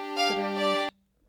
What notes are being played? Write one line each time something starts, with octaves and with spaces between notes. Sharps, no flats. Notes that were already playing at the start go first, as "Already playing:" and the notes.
Already playing: D4 G4
F5
D5